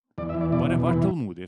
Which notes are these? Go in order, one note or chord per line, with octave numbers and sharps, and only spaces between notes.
E2 D5
E5
E3
D5
B2 D5
E2
E3 B4